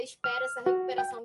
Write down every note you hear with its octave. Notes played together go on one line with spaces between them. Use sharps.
F6
F#4
G5